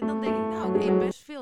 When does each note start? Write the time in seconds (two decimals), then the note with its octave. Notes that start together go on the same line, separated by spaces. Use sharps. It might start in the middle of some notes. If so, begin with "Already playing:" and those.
0.02 A3
0.26 A3
0.63 F#3
0.75 G#3
0.88 F#3